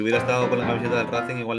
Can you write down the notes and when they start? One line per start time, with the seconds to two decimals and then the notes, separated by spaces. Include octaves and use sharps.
0.12 A#1 B2 B3 C4 C5 G5
0.41 F#3 G3 C4 D4
0.61 A#1 E2 G2 C3 G3
0.85 F2 C#3
1.14 B2 F4